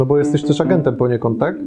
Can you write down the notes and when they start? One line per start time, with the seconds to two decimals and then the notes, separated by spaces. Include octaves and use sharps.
0.22 D3
0.43 D3
0.65 C3